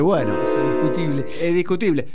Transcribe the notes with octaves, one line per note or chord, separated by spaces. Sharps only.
B3 D#4 E4 F#4 A4 C5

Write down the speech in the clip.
bueno. Es discutible. Es discutible.